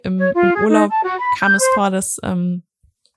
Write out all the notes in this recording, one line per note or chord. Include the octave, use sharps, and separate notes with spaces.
C#5
F4
G#4
D#4
A5
F#4
B5
G6
C5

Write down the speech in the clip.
Im, im Urlaub kam es vor, dass ähm,